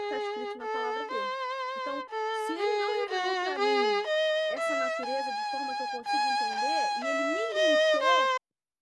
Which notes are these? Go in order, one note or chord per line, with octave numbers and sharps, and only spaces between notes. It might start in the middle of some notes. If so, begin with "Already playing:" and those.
Already playing: G#4
A4
C5
A4
G#4
F#4
G#4
D#5
E5
G#5
G#5
G#5
E5
D#5
C5